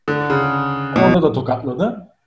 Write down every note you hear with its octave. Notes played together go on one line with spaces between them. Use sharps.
D3
C#3
B2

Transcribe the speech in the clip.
Orada da tokatladı.